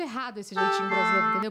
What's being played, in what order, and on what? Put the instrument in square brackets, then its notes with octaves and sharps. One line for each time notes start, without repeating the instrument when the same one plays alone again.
[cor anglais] G4 [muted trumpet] A4
[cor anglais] A3 [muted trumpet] A4 [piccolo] C7